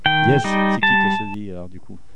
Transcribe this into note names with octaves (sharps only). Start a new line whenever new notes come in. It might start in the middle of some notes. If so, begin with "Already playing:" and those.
D#3 G5
G3 D#4
G3 A5